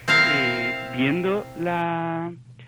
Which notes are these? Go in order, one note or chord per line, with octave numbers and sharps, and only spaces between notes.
C4 E4 A#4 F5